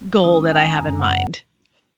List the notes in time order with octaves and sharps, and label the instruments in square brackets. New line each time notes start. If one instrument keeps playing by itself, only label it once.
[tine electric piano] D#3 G#3 C#4 E4 D#6
G#5
F#2 C#3 G#3 C#4 A#5
F#5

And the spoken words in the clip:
goal that I have in mind.